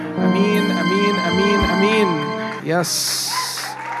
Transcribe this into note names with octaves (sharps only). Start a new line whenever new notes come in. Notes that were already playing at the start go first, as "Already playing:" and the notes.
F#3 A#3 C6 G6
A3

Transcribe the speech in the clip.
أمين أمين أمين أمين. يس